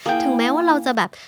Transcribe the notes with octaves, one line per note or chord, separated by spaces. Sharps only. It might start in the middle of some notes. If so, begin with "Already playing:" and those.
A#3 E4 G#4 G5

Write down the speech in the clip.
ถึงแม้ว่าเราจะแบบ